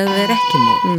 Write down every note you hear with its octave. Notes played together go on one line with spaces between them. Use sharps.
B4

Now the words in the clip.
eða vera ekki móðir.